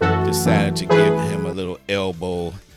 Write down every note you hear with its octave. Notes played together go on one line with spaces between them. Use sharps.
F#2 E3 A3 F#4 A4
F#2 E3 A3
E3 A3 G#4 B4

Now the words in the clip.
decided to give him a little elbow